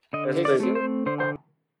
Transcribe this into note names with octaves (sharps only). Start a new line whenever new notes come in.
D3 D#5
D5
A3 C4
C5
D3 C5
C5